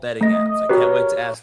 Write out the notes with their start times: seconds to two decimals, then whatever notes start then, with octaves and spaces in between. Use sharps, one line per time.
0.21 A3 D#5 A#6
0.69 F#4 G4 A#4 B4 C#5